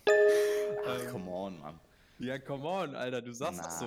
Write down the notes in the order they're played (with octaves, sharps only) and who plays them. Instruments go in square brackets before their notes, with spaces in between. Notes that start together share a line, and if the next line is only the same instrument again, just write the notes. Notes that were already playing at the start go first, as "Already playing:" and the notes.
[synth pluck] G#4 D#5 A6